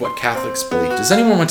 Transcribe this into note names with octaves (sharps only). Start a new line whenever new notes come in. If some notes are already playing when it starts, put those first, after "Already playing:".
C6
C4
B3
F#4
F5